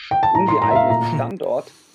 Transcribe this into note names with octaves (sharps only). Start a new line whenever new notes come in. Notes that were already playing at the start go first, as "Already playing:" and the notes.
G5
A5
A2 A#5
C6
A2 A#5
E5
F5
A#2 A#5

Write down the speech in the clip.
ungeeigneten Standort